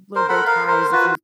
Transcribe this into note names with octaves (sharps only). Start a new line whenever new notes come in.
A#4 C5
A4 A#4 F#5 B5
A#4 F5
A#4 C5
F4 F#4 B4